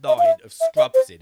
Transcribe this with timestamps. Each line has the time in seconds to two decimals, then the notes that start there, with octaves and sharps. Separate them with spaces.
0.08 D#5
0.18 F5
0.25 E5
0.61 E5
0.77 D#5
0.94 C5